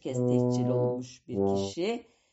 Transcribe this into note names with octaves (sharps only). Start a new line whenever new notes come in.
B2
G2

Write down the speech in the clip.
kez tescil olunmuş bir kişi.